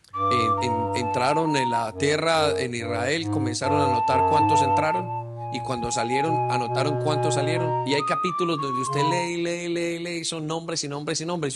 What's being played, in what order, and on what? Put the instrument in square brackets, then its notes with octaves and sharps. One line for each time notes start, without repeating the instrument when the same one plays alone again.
[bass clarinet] G2 [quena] D6
[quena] A#5
A5
A#5
[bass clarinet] F#2
F#2
G2
G#2
[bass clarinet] G2 [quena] A5
[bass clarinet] F#2
G#2
G2
A#2
[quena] G#5
[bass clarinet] B2
B2
[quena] G#5
A#5
D#6
D6
C#6
[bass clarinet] C#3 [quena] C6
[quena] B5
A#5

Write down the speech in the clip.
entraron en la tierra en Israel comenzaron a notar cuántos entraron? Y cuando salieron, anotaron cuántos salieron. Y hay capítulos donde usted lee, lee, lee, lee, son nombres y nombres y nombres.